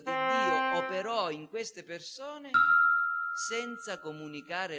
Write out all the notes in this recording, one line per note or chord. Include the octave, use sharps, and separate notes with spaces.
C4
E6 F6